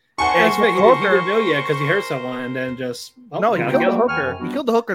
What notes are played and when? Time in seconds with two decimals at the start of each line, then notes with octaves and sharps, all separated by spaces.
0.18 A#4 C5 F#5 G#5 A5 C#6
3.52 C#3 G3 C4 D#4 F4
3.70 A#3 F#4 G5
4.08 E2 E3 G5 G#5 C#6 F6
4.22 F#2 F3
4.39 G3 B3 D4 F#4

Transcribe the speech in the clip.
And That's right. He, did- he hooker- didn't know yet because he heard someone and then just oh, no, he killed kill the him. hooker. He killed the hooker.